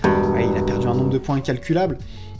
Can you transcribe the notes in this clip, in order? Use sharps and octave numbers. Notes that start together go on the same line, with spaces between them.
E1 G2